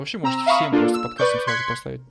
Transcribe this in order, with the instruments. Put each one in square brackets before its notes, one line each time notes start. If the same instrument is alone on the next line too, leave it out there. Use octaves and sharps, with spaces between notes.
[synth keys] C4 A#5 E6
E5 F5 A#5 B5 C#6 D#6
A#3 D4 F4 A4
E6
B4 D5 C#6 G6
C6 F#6 G#6 B6 C#7